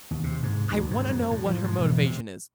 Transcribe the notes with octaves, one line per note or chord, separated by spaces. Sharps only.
D#2
C3
G#2
D2
G#2
F2
A2
F3
G#2
E1
C3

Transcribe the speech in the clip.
I want to know what her motivation is.